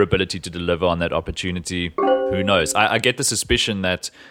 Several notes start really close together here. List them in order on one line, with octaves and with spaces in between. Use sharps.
G4 C#4 C5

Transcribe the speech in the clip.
ability to deliver on that opportunity, who knows? I, I get the suspicion that